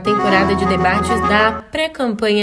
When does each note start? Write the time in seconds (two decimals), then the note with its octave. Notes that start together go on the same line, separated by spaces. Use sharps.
0.05 C3 G#4
0.18 F#4
0.29 E4
0.35 E2
0.42 F#4
0.60 F#4
0.64 F#3 G#4
0.79 F#4
0.94 E2 G#4
1.08 F#4
1.23 C#4 G#4
1.38 A4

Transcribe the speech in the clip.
temporada de debates da pré-campanha